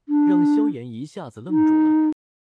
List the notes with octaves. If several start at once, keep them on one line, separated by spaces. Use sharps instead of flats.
D4
D#4